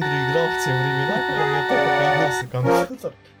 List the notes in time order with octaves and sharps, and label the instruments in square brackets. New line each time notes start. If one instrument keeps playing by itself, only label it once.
[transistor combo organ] F#4 A5 A#5
[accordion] G#4
C#3 D5 F#5
F3 C#4 A#4